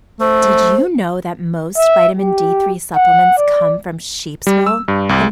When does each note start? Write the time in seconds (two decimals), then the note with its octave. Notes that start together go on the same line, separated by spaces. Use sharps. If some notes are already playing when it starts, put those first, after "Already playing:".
0.20 A3 C5
1.77 E5
2.17 G4
2.95 F#5
3.37 D5
4.47 G3
4.66 E6
4.88 G2
5.09 C2